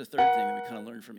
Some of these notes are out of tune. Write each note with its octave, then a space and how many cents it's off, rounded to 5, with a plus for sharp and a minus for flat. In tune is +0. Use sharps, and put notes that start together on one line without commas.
A#4 +40 F#5 +0